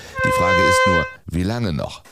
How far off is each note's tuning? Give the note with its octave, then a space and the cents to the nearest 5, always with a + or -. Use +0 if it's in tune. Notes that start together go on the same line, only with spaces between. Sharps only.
C5 -25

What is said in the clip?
Die Frage ist nur, wie lange noch?